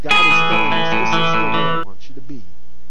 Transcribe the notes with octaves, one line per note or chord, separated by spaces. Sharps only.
A2 G#4
E3
A2
E3
A2
E3
A2
E3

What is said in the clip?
God is telling us, this is the way I want you to be.